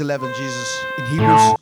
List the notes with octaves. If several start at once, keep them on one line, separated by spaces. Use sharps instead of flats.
C5
A2 D3 A4 C#5